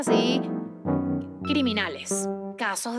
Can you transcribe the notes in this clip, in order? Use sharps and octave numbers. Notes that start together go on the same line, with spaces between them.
F3 G3 A3 B3 D#4 E4
F#2 D#3 B3 C#4
F#2 E6
G3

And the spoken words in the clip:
así. criminales. Casos